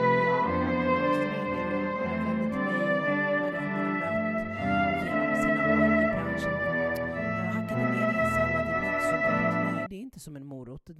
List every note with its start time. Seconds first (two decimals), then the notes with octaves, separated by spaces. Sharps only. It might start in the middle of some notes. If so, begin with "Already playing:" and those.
Already playing: C3 F3 A3 C4 B4
0.43 F2 E3 B3 D4 C5
0.95 D3 G3 D4
1.47 E2 B2 G3 D4 C5
1.98 F2 E3 A3 C4
2.49 D3 G3 C4 D5
3.01 D3 G3 D4
3.53 D3 G3 D4 E5
4.05 G2 F3 A3
4.56 E2 C3 G3 D4 F5
5.08 D3 A3 C4 E5
5.59 E2 D3 A3 D4
6.11 E2 C3 E3 G3 D5
6.63 E2 B2 B3
7.14 A2 F3 A3 E5
7.66 B2 A3 C4 E5
8.17 E2 B2 A3
8.69 B2 B3 D4 E5
9.21 A2 F3 B3 D4